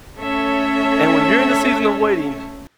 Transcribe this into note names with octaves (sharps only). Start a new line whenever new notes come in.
A3 C#4 A4 C#5 E5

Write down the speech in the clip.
And when you're in the season of waiting,